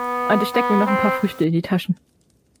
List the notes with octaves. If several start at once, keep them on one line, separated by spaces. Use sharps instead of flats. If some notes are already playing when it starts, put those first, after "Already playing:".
Already playing: B3
B3
C4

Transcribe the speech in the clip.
Und ich steck mir noch ein paar Früchte in die Taschen.